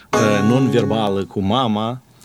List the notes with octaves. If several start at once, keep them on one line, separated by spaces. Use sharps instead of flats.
C#3 G#3 B3 F#4 G#5